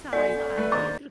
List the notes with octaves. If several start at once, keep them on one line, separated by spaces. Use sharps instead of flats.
B2 A4 C5 D5 F#5 G6
A3 B4
D#3 A#3 C5 D#5 A#5 C#6 A6